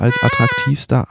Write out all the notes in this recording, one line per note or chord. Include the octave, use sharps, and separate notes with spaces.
B4
C#5
B4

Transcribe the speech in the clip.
als attraktivster